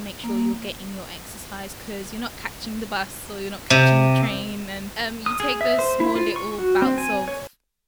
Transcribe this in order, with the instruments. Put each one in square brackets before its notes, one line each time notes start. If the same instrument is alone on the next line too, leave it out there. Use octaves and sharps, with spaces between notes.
[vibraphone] A#3
[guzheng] C3
[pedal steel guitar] D#6
G#4
E5
C5
E4
F4
C#6
F#4
C4
G#5
C#5